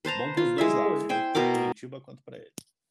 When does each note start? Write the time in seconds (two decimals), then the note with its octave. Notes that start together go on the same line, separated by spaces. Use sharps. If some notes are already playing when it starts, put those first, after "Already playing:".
0.05 B4 C5 A5 A#5
0.37 F4
0.58 G#3 E4 E5
1.09 C5 G5 G#5
1.35 B2 B3 A#4 D6